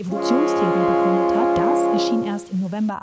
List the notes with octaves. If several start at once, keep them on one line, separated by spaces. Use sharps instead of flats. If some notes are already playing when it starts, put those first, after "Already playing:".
F3 G#3 C#4 F4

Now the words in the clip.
Evolutionstheorie begründet hat, das erschien erst im November